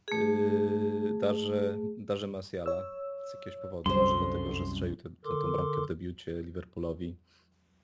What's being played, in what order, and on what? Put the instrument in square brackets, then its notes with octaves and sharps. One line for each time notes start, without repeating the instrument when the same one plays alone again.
[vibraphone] A3 G#4
[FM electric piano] C#5 E6
[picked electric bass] C2 F#2 [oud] D3 C5 [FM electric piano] G3 [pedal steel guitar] C6
[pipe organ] D3 A4 A#4 C6 D6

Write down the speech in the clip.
darzę, darzę Martiala z jakiegoś powodu. Może dlatego, że strzelił tę, bramkę w debiucie Liverpoolowi.